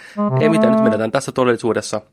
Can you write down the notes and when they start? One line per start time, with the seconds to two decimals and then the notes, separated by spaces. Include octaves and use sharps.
0.17 G#3
0.29 C3
0.41 A3
0.53 A3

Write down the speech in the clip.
Ei mitään. Nyt mennään tässä todellisuudessa.